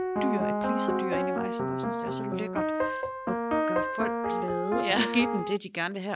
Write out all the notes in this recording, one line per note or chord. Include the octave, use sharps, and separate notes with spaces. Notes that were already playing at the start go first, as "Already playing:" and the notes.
Already playing: F#4
G#3
G#3
C4
F#4
C#4
A#3
C3
A#3
C3
F#3
D#4
C5
C5
A#3
D#4
C5
A#3
G#4
G#4
F4
A#3
G#4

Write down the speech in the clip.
dyr, et pleaser dyr inde i mig, som bare synes, det er så lækkert gøre folk glade, ja. og give dem det, de gerne vil have.